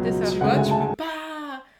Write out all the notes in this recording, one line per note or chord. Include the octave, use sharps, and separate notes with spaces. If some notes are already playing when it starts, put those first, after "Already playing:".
Already playing: C#2 B2 F#3 B3
D2 C#3 G#3 F#5
G#5
A5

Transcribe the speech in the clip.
c'est ça. Tu vois, tu peux pas.